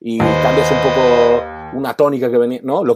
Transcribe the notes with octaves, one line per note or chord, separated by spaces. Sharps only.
D#2 B4 C5 D#5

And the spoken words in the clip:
cambias un poco una tónica que venía, ¿no?